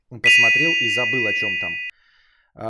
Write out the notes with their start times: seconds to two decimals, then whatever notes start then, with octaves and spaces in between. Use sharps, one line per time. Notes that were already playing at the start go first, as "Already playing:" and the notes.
0.24 B6 D#7 F7